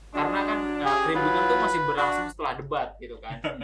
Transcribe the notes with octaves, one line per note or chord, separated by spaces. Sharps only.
F#3 G#3 D4
C#4 G4 G#4
E3 F#3 F4 B4
D4 F#4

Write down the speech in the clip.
karena kan uh, keributan tuh masih berlangsung setelah debat gitu kan,